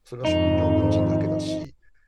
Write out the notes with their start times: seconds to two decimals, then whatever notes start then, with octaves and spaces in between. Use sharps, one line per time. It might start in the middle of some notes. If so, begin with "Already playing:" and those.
0.25 G#1 F2 D#4